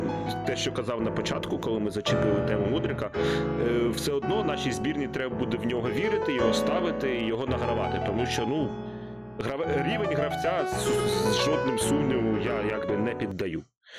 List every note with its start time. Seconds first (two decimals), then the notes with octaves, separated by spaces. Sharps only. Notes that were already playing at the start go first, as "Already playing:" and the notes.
Already playing: G#1 G#2 E3 B3
0.09 G#5
0.26 F#5
0.44 E5
0.99 G#1 F#2 E3 A3 D4
2.06 E1 D2 C#3 E3 G#3 D5
3.14 D2 C#3 E3 G#4
4.22 D2 C#3 F#3 F#4
5.30 F#1 F#2 E3 A3
5.85 G#4
6.03 A4
6.21 B4
6.39 A1 A2 G#3 B3 D4 C#5
7.47 E1 E2 B2 A3
7.64 G#5
7.84 F#5
8.01 E5
8.19 F#5
8.38 G#5
8.55 B1 A2 G#3
9.63 E2 C#3 E3 F#5
9.77 F#5
9.91 E5
10.04 D5
10.18 E5
10.31 F#5
10.44 E5
10.58 F#4
10.72 B1 B2 G#3
10.86 G#4
10.99 G#4
11.12 A4
11.25 B4
11.39 C#5
11.53 B4
11.66 A4
11.80 A1 A2 F#3 C#4
12.34 G#4
12.47 G#4
12.60 A4
12.74 C#5
12.88 F#2 D3 F#3 B3 B4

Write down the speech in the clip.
те, що казав на початку, коли ми зачепили тему Мудрика, е, все одно нашій збірні треба буде в нього вірити, його ставити і його награвати. Тому що, ну, рівень гравця з жодним сумнівом я якби не піддаю.